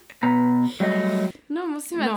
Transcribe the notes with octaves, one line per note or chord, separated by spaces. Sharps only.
B2 B3 A#5
F#3 G3 A3 D#5